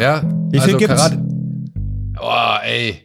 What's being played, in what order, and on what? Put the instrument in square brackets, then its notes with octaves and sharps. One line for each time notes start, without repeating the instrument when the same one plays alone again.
[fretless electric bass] E3 G#3
C3 E3 G#3 C#4
G1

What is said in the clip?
Ja, Wie viel gibt's? Karate. Oh, ey.